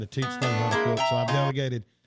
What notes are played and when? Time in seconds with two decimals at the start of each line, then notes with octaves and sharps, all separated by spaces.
0.22 B3
0.42 A3 B3 D4
0.71 G#3 A#3 E4
0.97 E5 G5 A#5
1.28 C#3 D#4 F4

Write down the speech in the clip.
to teach them how to cook, so I've delegated